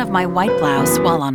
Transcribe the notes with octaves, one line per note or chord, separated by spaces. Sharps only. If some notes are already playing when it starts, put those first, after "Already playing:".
Already playing: F#2 C#3 E3
B4
F#2 E3 B3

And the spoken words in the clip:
of my white blouse while on